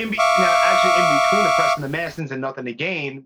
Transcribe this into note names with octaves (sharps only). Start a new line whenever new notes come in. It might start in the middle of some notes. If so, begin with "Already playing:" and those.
E5 F5 C#6 D6